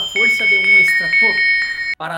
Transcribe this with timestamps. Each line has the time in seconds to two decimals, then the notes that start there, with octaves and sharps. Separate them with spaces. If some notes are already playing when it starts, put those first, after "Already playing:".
Already playing: G7
0.16 C#7
0.40 C#7
0.64 C#7
0.88 A#6
1.13 C#7
1.38 C#7
1.62 A#6